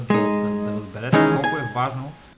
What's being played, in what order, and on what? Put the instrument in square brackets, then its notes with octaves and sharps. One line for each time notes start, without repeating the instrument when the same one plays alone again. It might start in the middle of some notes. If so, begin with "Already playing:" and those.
[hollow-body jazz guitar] G#3 D#4
D#3 E3 G#3 C#4 D#4
G#5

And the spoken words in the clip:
да, да, да разберете колко е важно